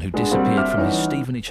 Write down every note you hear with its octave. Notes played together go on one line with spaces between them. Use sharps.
G#3 B3 D4
G3 A#3 C4 D4 F#4
E5 D6 F6
E3 G3 B3 C#4 D#4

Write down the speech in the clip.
who disappeared from his Stevenage